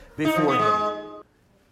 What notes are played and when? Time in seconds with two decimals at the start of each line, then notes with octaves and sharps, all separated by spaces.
0.25 D#4
0.36 F3
0.48 B3
0.59 G#3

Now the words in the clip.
before Him.